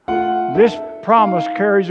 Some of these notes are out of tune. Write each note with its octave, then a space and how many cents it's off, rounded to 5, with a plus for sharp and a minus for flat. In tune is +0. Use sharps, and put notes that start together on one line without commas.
A3 -5 F4 +0 F#5 +0
D#4 -35 A4 +0 E5 +0
D#4 +35 F5 +0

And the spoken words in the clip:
This promise carries